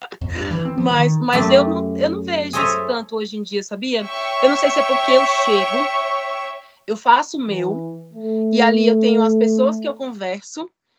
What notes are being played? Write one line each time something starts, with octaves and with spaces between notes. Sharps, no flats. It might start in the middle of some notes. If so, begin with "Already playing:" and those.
F2
G2
E3
C4
F3
D#3
F#2 A3 G4 A5
G#4 A4 C5 C#5 D#5 E5
C#5 E5 G5 C#6
E3
A3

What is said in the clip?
Mas, mas eu, não, eu não vejo isso tanto hoje em dia, sabia? Eu não sei se é porque eu chego eu faço o meu, e ali eu tenho as pessoas que eu converso